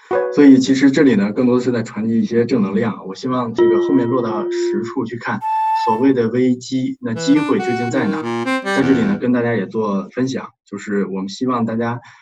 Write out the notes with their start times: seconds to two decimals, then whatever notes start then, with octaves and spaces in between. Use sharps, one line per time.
0.11 F#4 B4 C#5
3.58 F4
5.42 A5
7.15 E3
7.35 D4
7.59 F#4
7.91 D#3
8.22 A#2
8.45 C4
8.65 G3
8.81 E2